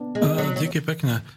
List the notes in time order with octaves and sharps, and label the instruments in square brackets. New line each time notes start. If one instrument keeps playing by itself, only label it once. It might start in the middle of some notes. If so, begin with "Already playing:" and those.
Already playing: [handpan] B3 D4
[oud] G#3
F#3
F#3